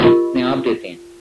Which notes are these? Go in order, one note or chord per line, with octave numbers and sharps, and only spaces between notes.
F4 G4 A#4 D#5 B5 E6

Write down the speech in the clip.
अपने आप देते हैं,